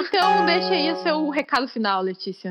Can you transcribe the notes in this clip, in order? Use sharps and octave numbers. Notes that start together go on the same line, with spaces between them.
F#3 G#4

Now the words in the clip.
Então, deixa aí o seu recado final, Letícia.